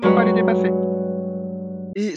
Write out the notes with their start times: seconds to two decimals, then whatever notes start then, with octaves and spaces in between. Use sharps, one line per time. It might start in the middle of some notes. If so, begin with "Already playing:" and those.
0.02 G2 F#3 G#3 F#4 B4 A#5